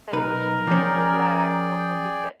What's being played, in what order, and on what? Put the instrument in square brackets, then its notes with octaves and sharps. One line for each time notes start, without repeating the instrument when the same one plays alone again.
[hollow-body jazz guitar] B1 D#4 B4 [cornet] A#4
[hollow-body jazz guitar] F3 C#4 [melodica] G#4 D5 G5